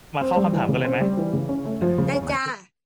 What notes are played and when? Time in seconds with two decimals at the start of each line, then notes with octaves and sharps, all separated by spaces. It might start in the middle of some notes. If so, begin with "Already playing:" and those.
0.21 C4
0.36 G3
0.52 E3
0.68 C#3
0.85 C4
1.01 G3
1.17 E3
1.33 C#3
1.49 C#4
1.65 A3
1.82 F3
1.98 C#3
2.14 C#4